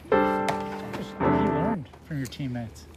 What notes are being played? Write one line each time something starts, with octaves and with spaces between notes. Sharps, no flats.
G3 D4 A4 C5
E2 C3 A3 D4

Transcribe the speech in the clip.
What have you learned from your teammates?